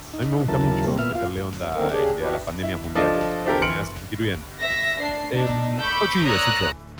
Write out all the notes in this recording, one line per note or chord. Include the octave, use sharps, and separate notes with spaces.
D#4
D#2 C#3 F#3 E4 A#4 A5
C3 G3 A#3
A#2 B3 E5 F6
F4 F5
F#2 F#3
F#2 D3 D#3 A#3 C4 A#4
C#3 C#4 D4 G4 G#4
B3 D4 E4 F#4 G4 B4
E4
F3 D4 A4 D5 D#5
C4 D4 E4 G4 A4 A#4
E3 C6 F6 C#7 D7 F#7
E5 A#6
D4 C7
D4 D#4
B5 C#6 D6 E6 G6
C#5 D5 A#5 D#6 E6 F#6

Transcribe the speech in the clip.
A mí me gusta mucho meterle onda este, a las pandemias mundiales. Me, hace sentir bien. Eh, 8 y 10, Sucho.